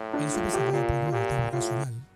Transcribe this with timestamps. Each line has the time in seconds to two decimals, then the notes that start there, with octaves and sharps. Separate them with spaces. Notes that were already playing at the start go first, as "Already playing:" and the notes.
Already playing: A2
0.13 D4
0.33 F4
0.54 G4
0.68 G4
0.73 A#2 F4
1.06 F4
1.12 A#2 G4
1.53 A2 F4